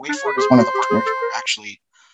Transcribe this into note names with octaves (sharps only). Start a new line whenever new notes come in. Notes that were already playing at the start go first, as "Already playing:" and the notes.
D4
C#5
G#4 B4
G4 G#4 C5
F#4
G4
G#4
A4
A#4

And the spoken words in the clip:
WayForward is one of the partners we're actually